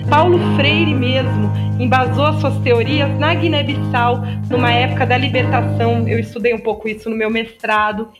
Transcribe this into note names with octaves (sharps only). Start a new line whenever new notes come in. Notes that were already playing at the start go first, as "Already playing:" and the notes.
Already playing: G#2 D#3
B3
G#2 D#3 G#3
G#3
B3
G#2 D#3
G#2 D#3
G#2 D#3 C4
G#2 D#3
G#2 D#3 D4
G#2 D#3 D4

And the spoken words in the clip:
Paulo Freire mesmo embasou as suas teorias na Guiné-Bissau, numa época da libertação. Eu estudei um pouco isso no meu mestrado.